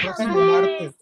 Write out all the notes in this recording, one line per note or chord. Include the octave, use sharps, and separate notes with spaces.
A3
A#3
F4
G4